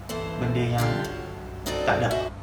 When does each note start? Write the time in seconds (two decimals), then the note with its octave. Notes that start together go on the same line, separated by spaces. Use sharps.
0.09 E3 C4 A4 C5
0.78 D3 F4 G4
1.04 F#3
1.66 C4 D#4 F#4 A4 D5
2.11 F#4 C5 D#5 E5 G#5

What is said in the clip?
benda yang tak ada.